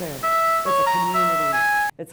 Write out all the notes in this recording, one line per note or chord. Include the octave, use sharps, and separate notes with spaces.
E5
C#5
A#5
E5
G#5